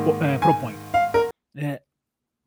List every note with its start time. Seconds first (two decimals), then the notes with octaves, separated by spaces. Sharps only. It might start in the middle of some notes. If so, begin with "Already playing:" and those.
Already playing: G#2 D#3 A#3
0.42 G#5
0.94 F5
1.14 A#4